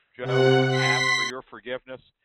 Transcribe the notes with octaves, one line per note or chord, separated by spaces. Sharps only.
C3 F#5
C6 B6